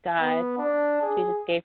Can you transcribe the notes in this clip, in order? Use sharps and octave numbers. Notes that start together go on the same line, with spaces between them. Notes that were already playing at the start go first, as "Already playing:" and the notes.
B3
D4
G#4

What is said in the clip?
God. She just gave